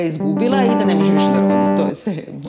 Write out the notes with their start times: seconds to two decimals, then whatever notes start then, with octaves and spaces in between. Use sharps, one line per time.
0.20 G3
0.37 D4
0.52 G3
0.69 D4
0.85 G3
1.01 G3
1.17 D4
1.34 G3
1.50 D4
1.67 G3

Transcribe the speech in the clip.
je izgubila i da ne može više da rodi. To je sve